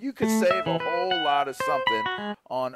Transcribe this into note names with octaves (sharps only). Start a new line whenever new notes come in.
A3
E5
E3
B4
F#5
C5
B5
F#4
G#3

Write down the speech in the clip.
you could save a whole lot of something on